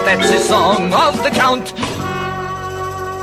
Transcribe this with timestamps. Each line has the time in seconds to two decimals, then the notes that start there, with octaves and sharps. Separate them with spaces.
0.19 A#3 F4 F#4 G#4 A4 G5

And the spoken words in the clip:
That's the song of the count.